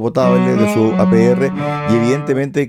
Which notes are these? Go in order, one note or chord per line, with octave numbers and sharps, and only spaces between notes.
F#3
G#3
F#3
D3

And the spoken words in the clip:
potable de su APR y evidentemente